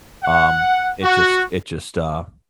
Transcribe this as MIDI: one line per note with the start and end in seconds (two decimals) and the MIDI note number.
0.24 0.91 78
1.03 1.43 66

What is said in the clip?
um, it just it just uh,